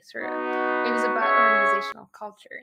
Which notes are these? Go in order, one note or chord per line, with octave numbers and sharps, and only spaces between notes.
B3 D#4 F#4
C#4 G#4 C#5 E5 C#6